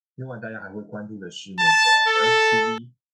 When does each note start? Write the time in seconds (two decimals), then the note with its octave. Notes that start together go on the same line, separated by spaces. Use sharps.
1.59 A5
2.08 A4